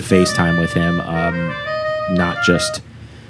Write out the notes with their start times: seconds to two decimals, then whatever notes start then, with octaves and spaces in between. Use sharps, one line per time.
0.10 D#5
0.28 D5
0.44 D5
0.62 D5
0.79 D5
1.14 A#4
1.32 C5
1.49 D5
1.66 D#5
1.84 D#5
2.01 D#5
2.18 D5
2.35 F5
2.53 D#5